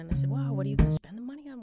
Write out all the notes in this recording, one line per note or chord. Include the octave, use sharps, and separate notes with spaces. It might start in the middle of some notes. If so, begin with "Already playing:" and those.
C#3
D#3